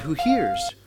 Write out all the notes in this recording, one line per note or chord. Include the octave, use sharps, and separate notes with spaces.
F5